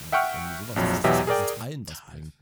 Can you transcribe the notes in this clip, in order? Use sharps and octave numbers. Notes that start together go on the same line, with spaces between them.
E5 F#5 G5 C#6 F6
A#1 F2 F#3
E2 B2 F#3 G4 D#5 E5
G#4 A#4 D5 G5